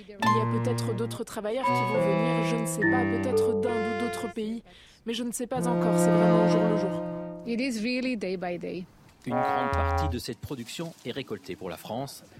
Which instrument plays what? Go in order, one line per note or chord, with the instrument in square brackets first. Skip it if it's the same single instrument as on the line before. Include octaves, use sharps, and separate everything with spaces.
[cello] A#2 [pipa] A5 C6
[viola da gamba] B2 B3 C#5 [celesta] B5
[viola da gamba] E3 [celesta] C5
[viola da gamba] G2 [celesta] E4 A6 A#6
[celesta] A4
[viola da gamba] F4
[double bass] F3 D#4
[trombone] C#3 [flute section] D#5 F#5 G5
[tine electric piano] E2 [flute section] G5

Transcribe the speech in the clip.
Il y a peut-être d'autres travailleurs qui vont venir, je ne sais pas, peut-être d'Inde ou d'autres pays. Mais je ne sais pas encore, c'est vraiment au jour le jour. Une grande partie de cette production est récoltée pour la France.